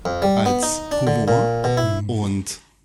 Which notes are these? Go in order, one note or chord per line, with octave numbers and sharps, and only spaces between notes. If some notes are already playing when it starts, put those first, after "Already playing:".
F2
G3
B3
D#4
D4
D3
A#2
B2
E4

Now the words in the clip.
als Humor und